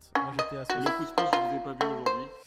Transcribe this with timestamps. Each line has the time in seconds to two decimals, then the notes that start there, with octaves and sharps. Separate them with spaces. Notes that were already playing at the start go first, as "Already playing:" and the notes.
0.15 C#4
0.39 D#5
0.70 F#4
0.86 E4
1.18 F3
1.33 F4
1.81 A3
2.06 C5